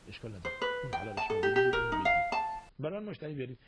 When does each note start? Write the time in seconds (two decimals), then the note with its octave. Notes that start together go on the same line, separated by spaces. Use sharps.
0.45 C5
0.62 B4
0.93 G5
1.17 A5
1.30 A4
1.43 G4
1.56 G4
1.73 A#4
1.92 D#4
2.05 F5
2.32 A5